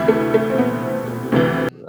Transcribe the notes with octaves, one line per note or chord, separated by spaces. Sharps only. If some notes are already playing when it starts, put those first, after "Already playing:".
Already playing: D2 C3 E3 E4
A3
A3
C4
B3
D2 C3 E3